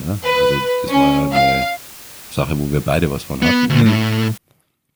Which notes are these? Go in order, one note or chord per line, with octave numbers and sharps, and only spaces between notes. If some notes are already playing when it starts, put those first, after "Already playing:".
B4
C#4
F5
B3
D2
A2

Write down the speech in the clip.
Ne? Also das war ja eine Sache, wo wir beide was von hatten. Ne? Mhm.